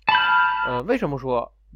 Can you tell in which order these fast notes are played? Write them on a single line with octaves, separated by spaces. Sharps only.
A5 B5 G6 F6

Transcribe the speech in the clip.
呃，为什么说